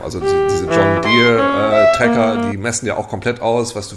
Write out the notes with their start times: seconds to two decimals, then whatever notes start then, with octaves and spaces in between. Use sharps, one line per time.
0.23 G4
0.68 E3
1.07 C6
1.39 C#4
1.73 E5
2.04 A#3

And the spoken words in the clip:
Also die- diese John Deere äh, Tracker, die messen ja auch komplett aus, was du